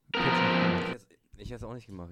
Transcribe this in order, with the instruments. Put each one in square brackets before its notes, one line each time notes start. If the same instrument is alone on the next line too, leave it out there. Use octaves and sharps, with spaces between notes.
[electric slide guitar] F3 B3 A#4